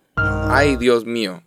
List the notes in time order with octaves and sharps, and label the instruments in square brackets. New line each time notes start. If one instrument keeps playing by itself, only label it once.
[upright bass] B1 [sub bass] G2 [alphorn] D#3 [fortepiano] F6